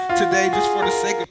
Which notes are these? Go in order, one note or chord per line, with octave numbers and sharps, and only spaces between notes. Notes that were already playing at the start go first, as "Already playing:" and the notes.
Already playing: F#4
F4
F#4
G#4
A#4